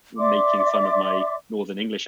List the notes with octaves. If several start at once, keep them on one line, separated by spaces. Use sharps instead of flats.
D5 E5 C6 D6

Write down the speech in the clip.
were making fun of my northern English